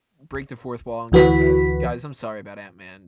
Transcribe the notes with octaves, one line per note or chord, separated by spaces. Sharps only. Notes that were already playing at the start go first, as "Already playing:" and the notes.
D2 E3 F#4 B4 B6